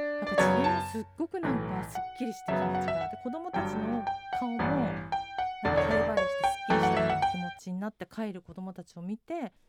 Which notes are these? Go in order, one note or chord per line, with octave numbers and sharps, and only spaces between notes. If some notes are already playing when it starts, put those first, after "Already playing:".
Already playing: D4
D5
F#2 C#3 F#3 B3 C#5
A5
B1 A2 E3
F#5
F#2 C#3 F#3 B3 E5
F#5
F#5
E5
F#5
G1 G2 F#3 G5
G5
F#5
A1 G2 E3 B3 D5
G5
F#5
E1 E2 D3 D5
C#5
D5
C#5
G5
F#2 E3 A3 G5
F#5
E5
F#5
G5